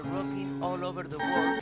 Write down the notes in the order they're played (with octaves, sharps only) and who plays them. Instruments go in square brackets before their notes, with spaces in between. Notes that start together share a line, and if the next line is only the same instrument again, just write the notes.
[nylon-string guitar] C#3 C4
[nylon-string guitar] C#4 A4 [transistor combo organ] G5 A#5
[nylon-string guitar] B3 C#4 A4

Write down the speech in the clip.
Rocking All Over the World